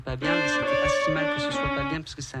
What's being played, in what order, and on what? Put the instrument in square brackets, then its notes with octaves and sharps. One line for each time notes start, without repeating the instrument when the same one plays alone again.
[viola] D4 C5
C#5 D5
D4
C#4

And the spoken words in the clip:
pas bien, mais c'était pas si mal que ce soit pas bien parce que ça